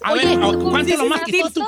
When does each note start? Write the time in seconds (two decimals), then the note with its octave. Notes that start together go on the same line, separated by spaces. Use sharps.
0.23 F2 F4
0.44 F2
0.64 F3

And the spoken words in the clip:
A Oye, ver, ¿tú ¿cuánto es lo más que tú, tú foto?